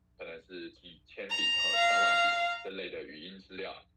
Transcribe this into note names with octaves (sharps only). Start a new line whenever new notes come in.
A#5
F5